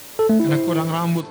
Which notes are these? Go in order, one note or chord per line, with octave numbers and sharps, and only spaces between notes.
A4
A3
E4